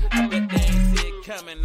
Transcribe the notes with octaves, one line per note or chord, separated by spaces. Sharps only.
A#3
G#3
F#3
F#3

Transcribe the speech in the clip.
I bet they ain't see it coming.